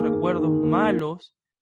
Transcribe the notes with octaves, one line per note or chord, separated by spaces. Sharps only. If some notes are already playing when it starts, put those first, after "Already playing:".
Already playing: D#3 A#3 G#4
A#3
D#3
A#3